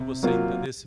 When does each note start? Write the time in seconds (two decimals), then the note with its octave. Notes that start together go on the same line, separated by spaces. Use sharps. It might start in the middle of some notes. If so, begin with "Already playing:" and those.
Already playing: C3
0.23 F#3 A#3 F4